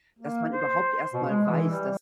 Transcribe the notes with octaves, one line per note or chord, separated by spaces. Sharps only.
A#3
C5
B2
G#3
E3
G3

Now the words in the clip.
dass man überhaupt erst mal weiß, dass